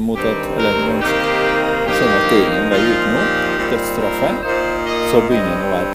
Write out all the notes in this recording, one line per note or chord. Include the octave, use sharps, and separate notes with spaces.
G2 D#3 G3 C4 G4
A#4
C3 D#3 A#3 D#4 G4
G2 F3 A#3 D#4 G4
A#2 F3 D#4 F4
G4
A#2 G3 C4 D#4
A#4
A#2 A#3 D#4 C5
D#5
G2 G3 C4 D#5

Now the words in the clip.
mot at Eller når han skjønner at det er ingen vei utenom dødsstraffen, så begynner han å være